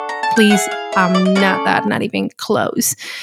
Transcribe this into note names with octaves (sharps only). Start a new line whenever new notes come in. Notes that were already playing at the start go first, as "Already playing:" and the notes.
Already playing: D4 F#4 A4
A#5
A5
G5
B3 E4 G#4 F#5
F5
E5
D5
D#5
C#4 F#4 A4 D5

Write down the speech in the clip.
Please, I'm not that, not even close.